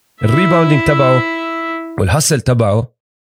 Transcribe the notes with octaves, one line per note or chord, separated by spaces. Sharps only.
E4 E5